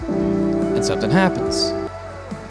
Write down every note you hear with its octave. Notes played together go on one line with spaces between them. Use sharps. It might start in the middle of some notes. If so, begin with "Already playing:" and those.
E4
A2 E3 G3 D4
E4
G4
E4
G4
E4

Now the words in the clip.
And something happens.